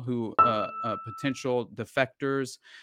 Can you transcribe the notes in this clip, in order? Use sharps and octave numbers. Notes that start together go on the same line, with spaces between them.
E6